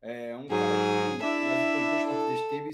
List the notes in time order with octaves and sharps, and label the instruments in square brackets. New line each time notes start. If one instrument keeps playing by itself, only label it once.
[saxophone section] G#2 F#3 [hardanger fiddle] G#4
[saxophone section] D4 E4 [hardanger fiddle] E5
[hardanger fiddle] A4